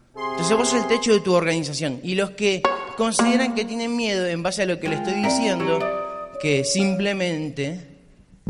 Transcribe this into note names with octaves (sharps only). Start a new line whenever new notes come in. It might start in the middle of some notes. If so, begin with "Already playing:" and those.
C3 G#4 C6
C#5
A#3
G#3 F4 G5
C4 E4 A#4 D5
F#3 G4
D5 E5 D#6
C#5
G3